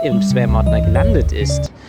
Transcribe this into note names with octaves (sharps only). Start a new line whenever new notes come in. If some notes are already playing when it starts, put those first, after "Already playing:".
Already playing: E5
G3
C3
C#2
E3 D#5
F#2
C#5
G#1
D2
C#3
D5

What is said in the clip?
im Spam-Ordner gelandet ist.